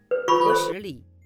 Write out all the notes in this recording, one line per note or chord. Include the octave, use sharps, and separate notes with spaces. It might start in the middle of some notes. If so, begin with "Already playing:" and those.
B4
F4 B5 C#6
A4 C5